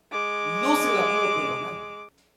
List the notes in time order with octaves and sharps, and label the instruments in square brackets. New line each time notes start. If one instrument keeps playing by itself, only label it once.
[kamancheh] G#3 D6